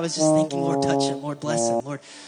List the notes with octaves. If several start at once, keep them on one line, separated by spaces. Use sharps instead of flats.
D#3
C#3
A#2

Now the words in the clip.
was just thinking, Lord, touch him. Lord, bless him. Lord,